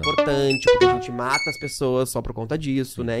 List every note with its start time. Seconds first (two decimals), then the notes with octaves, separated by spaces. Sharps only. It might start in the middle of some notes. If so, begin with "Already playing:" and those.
0.03 C#6
0.18 D4
0.50 E7
0.67 B4
0.81 F#4
1.34 C#7